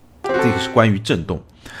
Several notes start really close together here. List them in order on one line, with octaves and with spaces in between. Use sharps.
G4 C4 F#4 A4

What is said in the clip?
这个是关于震动。